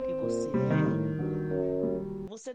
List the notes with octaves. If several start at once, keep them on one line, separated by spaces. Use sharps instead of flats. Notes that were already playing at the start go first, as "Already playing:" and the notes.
Already playing: C4
A#2
C3 G3
D#3
A2 D#3
G2 F#3
F#2
G3